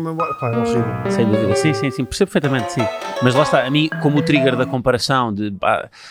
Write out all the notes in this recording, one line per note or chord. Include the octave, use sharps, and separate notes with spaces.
D#6
A#3
B1
G3
C#5
G4
C#3
F3
B3 A4 E5
G3 A4
C#5
C3 G#3 C4 C#4
E3
B4
E5
C#4